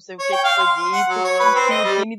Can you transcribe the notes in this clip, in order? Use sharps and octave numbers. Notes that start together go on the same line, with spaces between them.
C#5
G5
F5
C6
F#5
F#3
C#5
B4
C4
D#5
G3